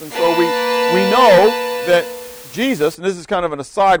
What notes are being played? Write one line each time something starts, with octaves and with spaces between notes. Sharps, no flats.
A#3 B4 A5